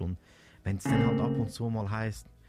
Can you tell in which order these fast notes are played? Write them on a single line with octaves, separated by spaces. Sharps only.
C#3 A3 C4 A#3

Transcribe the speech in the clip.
Und wenn es dann halt ab und zu mal heisst,